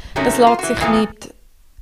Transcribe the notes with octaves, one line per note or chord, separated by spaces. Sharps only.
C3 D#3 F#3 A3 C#4
F4
E3 F#4
A#2 E3 G#3 B3 A4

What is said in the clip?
das lässt sich nicht